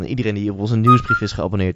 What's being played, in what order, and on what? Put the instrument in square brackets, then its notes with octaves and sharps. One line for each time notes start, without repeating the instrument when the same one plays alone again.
[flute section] D#6
F6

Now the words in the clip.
En iedereen die op onze nieuwsbrief is geabonneerd.